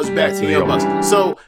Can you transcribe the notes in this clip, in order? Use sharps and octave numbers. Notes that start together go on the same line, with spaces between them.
G3
C#3 E3 G3 D4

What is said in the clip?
it's back, to the Young, Bucks. So